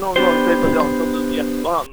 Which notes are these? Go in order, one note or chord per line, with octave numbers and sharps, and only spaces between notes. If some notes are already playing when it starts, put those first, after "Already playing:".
B3 D4 G4 C5